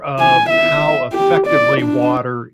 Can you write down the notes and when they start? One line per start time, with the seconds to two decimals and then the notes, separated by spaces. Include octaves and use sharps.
0.19 G#5
0.50 E5
1.12 G4
1.47 D5
1.81 D4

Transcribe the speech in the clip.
of how effectively water